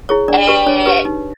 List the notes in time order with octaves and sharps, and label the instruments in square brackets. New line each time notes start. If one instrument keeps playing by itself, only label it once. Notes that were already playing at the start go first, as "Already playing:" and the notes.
[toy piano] E4 G#4 C#5
D4 D5
G4 B4
D4 C#5
G4 B4
D#4